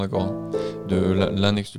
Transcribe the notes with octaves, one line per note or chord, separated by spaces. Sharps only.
A2 E3 B4 D5
A4 C5
G2 A4 C5
E3
A4 C5